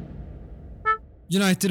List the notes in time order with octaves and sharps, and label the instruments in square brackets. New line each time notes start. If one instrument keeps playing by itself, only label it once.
[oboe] A4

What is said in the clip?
United